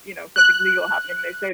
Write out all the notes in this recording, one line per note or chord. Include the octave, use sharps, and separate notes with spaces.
F#6